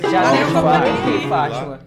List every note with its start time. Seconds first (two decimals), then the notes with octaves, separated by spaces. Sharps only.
0.04 E4 G4 G#4
0.32 C4 D#4 C#5 G5 G#5
0.47 E3 F3 A4
0.85 C2 G2 G#3 A#3 A5
1.03 A2 C#3 B3 D4
1.23 C#3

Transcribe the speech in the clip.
Já Valeu, deixa Fátima. pra aqui, Fátima.